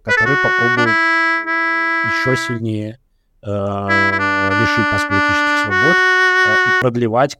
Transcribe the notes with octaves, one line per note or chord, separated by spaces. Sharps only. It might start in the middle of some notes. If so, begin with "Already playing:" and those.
B4
A4
F#4
D4
E4
E4
E4
E4
D4
D4
D4
F#4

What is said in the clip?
которые попробуют э, еще сильнее э, лишить нас политических свобод э, и продлевать